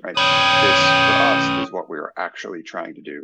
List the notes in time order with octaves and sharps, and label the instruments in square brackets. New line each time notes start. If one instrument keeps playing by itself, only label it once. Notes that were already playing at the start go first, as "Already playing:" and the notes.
[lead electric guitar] C#4 B4 [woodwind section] C#5 G5 [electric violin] D#6